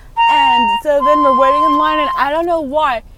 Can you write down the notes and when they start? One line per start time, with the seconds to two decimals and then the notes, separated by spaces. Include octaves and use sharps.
0.17 A#5
1.00 C6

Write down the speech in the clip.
And so then we're waiting in line, and I don't know why,